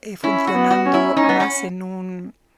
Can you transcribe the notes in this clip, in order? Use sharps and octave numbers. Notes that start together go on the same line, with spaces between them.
C#4 E4
F#4
B3
F#4
C#4
E4
C#4 D#4
B3
C#4